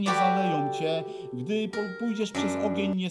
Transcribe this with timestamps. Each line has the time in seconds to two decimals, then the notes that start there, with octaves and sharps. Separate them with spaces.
0.06 F#4 G4 A4 B4 D5
1.73 A#4
2.35 F#2 D4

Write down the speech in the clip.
nie zaleją cię, gdy pójdziesz przez ogień, nie